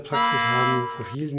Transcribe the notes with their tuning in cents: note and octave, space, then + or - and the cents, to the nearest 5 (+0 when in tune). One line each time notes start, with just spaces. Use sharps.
A#3 +0 B5 +0 E6 +0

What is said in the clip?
Praxis haben vor vielen